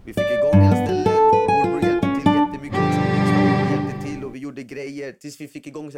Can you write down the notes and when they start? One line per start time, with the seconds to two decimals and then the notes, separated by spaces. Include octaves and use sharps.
0.17 D5
0.53 G2
0.71 B3
0.89 F#4
1.06 A4
1.33 B4
1.48 G#5
1.64 F4
1.82 F4
2.03 C#4
2.26 D4
2.71 G2 B2 D3 F3 G3 G4